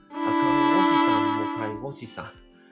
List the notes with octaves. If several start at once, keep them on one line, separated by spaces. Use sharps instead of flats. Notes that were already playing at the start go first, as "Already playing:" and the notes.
D4 E4